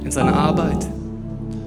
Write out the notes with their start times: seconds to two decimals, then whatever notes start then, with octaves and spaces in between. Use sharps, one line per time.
0.21 D#1 A#1 G5 D#6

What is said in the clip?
In seiner Arbeit.